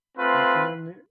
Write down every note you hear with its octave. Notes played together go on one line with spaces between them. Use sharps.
A3 C4 F4 B4